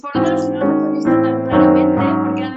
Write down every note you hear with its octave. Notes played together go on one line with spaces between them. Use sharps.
G#2 E3 C4 F#4
D#3 G#3 C#4 F#4
A2 E3 C4 E4
F#2 D#3 F#3 C4
G#2 F#3 C#4